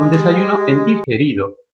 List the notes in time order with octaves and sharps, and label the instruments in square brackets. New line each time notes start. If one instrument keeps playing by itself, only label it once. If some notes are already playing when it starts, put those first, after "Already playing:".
Already playing: [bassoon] G#3
[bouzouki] G3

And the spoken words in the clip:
un desayuno en diferido.